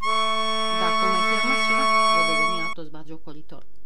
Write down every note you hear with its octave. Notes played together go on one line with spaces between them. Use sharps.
A3 C#6